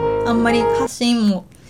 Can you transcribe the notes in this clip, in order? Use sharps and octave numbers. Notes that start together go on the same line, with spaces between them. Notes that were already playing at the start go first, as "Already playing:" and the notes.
Already playing: G#1 A#4
F3
G#4
A#4